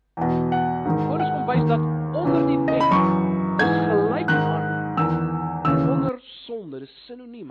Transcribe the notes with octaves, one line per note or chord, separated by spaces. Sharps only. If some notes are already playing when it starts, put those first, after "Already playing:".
E2 B2
F#5
G#2 D#3
F#5
D#2 D#3
E2 C#3 E3
D#5
B5
F#2 E3 C#6
G#2 E3 G#6
G#2 D#3 F#6
E2 D#3 E6
D#2 C#3 E3 E6